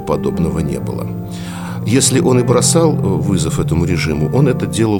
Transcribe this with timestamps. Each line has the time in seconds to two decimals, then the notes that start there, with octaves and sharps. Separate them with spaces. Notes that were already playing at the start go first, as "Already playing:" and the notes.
Already playing: G3 A#3
0.12 D4
0.34 F3
0.56 A3
0.78 A2
1.00 F4
1.23 F3
1.45 C4
1.67 A#2
1.89 C3
2.12 F3
2.34 A3
2.56 C3
2.79 F2
3.01 D3
3.22 F3
3.45 F2
3.68 F4
3.89 A#3
4.12 D4
4.34 F3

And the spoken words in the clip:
подобного не было. Если он и бросал э, вызов этому режиму, он это делал